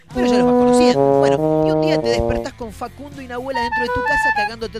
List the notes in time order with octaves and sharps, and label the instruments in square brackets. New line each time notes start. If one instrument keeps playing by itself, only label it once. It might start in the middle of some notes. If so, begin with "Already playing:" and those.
[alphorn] B3
C#3
D#3
A#2
[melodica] A#5
A5
B4
A5
A5
G#5